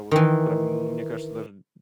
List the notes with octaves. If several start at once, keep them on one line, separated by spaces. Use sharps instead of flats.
D#3 E3